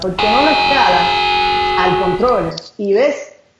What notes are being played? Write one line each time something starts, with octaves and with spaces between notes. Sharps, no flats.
F#4 G#4